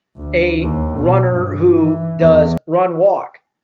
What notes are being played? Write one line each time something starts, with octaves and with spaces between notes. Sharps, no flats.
D2
D#2
B2
G2
E3
E2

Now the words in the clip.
a runner who does run walk.